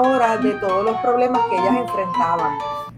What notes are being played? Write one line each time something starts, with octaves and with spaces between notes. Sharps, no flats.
C#5
D#5
G5
C#6
F#4
A#4
F4
C5
B5
A4
D5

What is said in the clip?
hora de todos los problemas que ellas enfrentaban